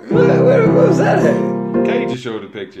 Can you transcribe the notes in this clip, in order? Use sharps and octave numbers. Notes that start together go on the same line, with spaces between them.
C3 E3 G3
C3 E3 G3
G3 A#3 F4 C5
G3 A#3 F4 C5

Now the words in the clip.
what, what was that at? Kay just showed the picture.